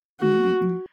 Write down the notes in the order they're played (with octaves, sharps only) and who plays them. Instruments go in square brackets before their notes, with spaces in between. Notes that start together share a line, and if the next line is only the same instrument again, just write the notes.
[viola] F#4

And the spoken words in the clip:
嗯嗯嗯。